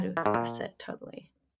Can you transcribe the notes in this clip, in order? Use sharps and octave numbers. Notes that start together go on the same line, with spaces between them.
E3
G#2
A#2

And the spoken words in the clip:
to express it totally.